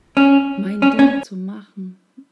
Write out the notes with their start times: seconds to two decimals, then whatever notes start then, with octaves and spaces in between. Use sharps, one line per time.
0.17 C#4
0.82 C#4
0.99 C#4